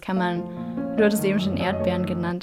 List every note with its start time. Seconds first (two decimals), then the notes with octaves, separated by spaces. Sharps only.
0.16 A3 F5
0.36 F3
0.56 A#2
0.77 C#4
0.98 A3 D#5
1.19 D#3
1.39 F#2
1.60 F#2
1.73 D#5
1.80 A3 C#5
2.01 D#3